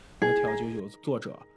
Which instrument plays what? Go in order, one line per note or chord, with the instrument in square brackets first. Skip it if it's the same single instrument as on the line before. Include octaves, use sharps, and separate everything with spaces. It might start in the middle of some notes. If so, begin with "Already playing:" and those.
[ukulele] G#4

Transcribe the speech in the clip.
《一个条九九》作者。